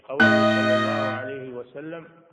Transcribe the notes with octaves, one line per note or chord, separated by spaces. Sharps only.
A2 D#5 F#6